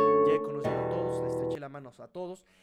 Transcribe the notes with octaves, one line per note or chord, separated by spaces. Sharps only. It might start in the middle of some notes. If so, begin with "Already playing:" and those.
Already playing: F#2 D3 A3 C#4 A4 C#5
E2 B2 G3